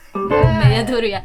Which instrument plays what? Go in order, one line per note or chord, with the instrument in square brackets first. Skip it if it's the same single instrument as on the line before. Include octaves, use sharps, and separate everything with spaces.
[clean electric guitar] G3
D4 A4 C5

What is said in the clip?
media turbia.